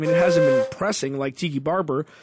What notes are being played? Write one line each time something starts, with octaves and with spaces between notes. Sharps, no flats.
C5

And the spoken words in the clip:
mean, it hasn't been pressing like Tiki Barber